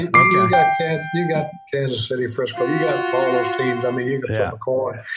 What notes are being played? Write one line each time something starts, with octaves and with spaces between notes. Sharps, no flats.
D6 C7
G5
F4 F#4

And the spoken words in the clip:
You, know, okay. You got Kansas, you got Kansas City, Frisco. You got all those teams. I mean, you can flip a coin.